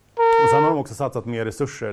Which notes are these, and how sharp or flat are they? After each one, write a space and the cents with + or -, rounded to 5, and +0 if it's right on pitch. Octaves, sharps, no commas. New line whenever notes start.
A#4 -30